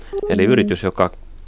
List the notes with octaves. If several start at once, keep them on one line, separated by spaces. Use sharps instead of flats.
G4
G#4
G#3